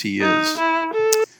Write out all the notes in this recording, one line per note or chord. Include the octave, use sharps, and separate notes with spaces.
D#4
E4
A4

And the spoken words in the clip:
he is.